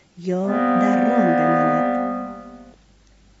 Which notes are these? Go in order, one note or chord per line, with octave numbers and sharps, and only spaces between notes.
C3 G3 A#3 B3